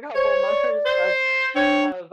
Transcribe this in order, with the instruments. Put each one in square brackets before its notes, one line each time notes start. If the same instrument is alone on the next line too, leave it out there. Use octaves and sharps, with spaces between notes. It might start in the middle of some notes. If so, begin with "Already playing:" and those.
[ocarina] C5 [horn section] C#5
[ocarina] D5
[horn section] C5
[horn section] C4 C#5 [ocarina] D4